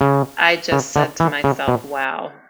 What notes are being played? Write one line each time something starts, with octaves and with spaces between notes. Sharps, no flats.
C#3
C#3
D3
E3
C#3
B2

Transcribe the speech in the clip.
I just said to myself, wow.